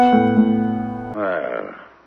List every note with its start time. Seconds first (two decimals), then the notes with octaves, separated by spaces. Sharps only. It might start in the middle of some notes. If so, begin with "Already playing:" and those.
Already playing: B3 F#5
0.12 A2
0.37 A2